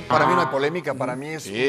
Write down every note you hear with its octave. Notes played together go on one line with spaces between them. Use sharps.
B2
D#3
C3